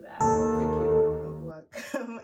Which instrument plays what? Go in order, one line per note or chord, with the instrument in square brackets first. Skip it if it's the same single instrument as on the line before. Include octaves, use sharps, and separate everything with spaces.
[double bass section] D#2 [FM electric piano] A4